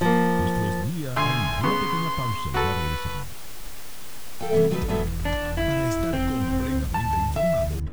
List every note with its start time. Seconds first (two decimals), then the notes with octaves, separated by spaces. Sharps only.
0.01 F3 A#3
1.16 D2 G#5 C6
1.64 C#3 B3 C6
2.54 F#4 A4 B4
4.41 A4 F5 G5
4.53 C3 E3 F3 A3 B3
4.70 F#3 A3 B3 D#4 A4 B4
4.88 G#2 F#3 G3 B3 A4 E5
5.25 D4
5.57 E4
6.13 C4
6.94 A5
7.36 E5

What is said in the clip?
Esto es día a día. Una pequeña pausa y ya regresamos. Para estar completamente informado,